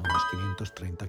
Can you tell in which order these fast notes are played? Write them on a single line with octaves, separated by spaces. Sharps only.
G6 B5 D#6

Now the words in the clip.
unos 530